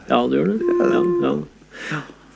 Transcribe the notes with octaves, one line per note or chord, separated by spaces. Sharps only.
F4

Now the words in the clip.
ja du gjør det? Ja, ja.